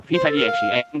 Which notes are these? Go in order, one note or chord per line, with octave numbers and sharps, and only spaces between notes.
C5
A4
A#4
F5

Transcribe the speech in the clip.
FIFA 10 è un